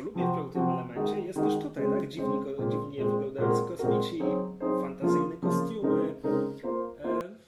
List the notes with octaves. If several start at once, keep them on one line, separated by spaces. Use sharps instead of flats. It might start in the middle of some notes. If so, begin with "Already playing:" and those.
C3 F3 C4 F#4
C3 F3 C4 F#4
D#3 G#3 D#4 F#4
D#3 G#3 D#4 F#4
C#3 G#3 C4
C#3 G#3 C4
A#2 G#3 C4
A#2 G#3 C4
A#2 G#3 C4 F#4 A#4
A#2 G#3 C4 F#4 A#4
F#3 C4 D#4 G#4 C5
F#3 C4 D#4 G#4 C5
C#3 F3 A#3 F4
C#3 F3 A#3 F4
C#3 G#3 C4 D#4 A#4
C#3 G#3 C4 D#4 A#4
A#3 F4 C5
A#3 F4 C5